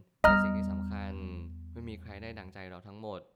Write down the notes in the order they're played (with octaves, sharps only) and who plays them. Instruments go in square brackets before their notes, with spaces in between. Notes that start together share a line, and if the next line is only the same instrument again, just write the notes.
[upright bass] E2 G3 [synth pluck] D#5 A#5 F6